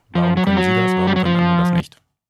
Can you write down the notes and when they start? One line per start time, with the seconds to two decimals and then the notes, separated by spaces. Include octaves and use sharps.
0.15 F3
0.37 F#3
0.47 G3
0.56 F#3
1.07 G3
1.16 F#3
1.25 F3